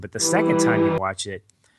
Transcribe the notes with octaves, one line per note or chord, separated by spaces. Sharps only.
E3 G3 D#4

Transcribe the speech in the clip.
But the second time you watch it,